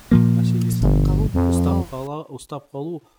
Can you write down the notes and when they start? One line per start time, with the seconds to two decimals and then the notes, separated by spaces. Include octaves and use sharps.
0.11 A#2 F3 A#3
0.81 G1
1.34 F2